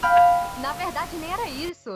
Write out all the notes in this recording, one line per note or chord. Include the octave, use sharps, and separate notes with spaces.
F5 G5 B5 F6